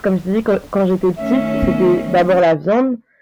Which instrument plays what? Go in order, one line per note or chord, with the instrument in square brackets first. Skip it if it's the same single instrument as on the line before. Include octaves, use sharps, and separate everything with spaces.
[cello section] D#3 C#4 [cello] A3 [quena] E5
[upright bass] B3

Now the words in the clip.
Comme je te dis, quand, j'étais petite, c'était d'abord la viande.